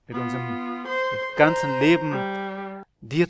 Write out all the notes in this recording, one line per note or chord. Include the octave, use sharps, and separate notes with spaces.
B3 F4
C5 C6
C5 A#5
G3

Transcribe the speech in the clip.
mit unserem ganzen Leben dir